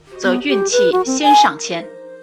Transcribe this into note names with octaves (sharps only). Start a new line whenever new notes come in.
B3
G4
B4
F#4
C4
G#5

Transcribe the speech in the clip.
则运气先上迁；